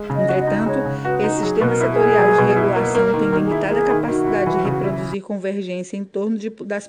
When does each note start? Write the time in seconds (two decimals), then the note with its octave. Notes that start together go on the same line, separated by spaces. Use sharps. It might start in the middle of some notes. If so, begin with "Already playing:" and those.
Already playing: G#3
0.10 C#3
0.16 D#5
0.29 F#4
0.41 D#5
0.47 D#4
0.66 G#3 C#5
0.86 C#3
1.05 F#4 B4
1.24 D#4
1.36 F#4
1.43 F#3 G#4
1.60 B2 B4
1.67 A#4
1.81 E4
1.93 G#4
2.00 A#3
2.18 F#3
2.38 B2
2.57 E4
2.75 A#3
2.94 A#3 A#4
3.14 D#3
3.20 A#4
3.32 D#3
3.45 G#4
3.51 E4
3.70 A#3 G#4
3.90 D#3
4.08 D#3 F#4
4.27 E4
4.46 E3
4.65 C#3
4.84 E4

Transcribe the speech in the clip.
Entretanto, esse sistema setorial de regulação tem limitada capacidade de reproduzir convergência em torno de, das